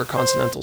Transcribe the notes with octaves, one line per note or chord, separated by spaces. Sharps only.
C5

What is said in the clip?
or consonantal